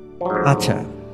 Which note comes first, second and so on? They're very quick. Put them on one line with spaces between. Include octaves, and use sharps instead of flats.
F3 F#3 G#2 F2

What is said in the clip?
আচ্ছা